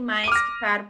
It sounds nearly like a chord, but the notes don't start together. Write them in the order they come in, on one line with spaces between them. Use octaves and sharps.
D#7 D6 F6 A#6